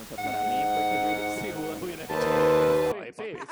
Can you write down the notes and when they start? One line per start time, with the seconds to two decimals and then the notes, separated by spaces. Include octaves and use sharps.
0.18 G#2 F#5
2.09 D#2 B4 C5 A5